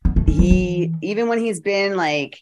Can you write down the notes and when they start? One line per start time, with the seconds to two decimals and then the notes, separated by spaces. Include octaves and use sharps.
0.05 B3
0.16 A3
0.28 C#4
0.39 F#3
0.50 E3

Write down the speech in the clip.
He, even when he's been like